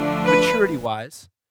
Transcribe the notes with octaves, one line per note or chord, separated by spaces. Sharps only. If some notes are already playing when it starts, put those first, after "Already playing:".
Already playing: D3 F3 A3 D4
B4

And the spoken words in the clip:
maturity wise,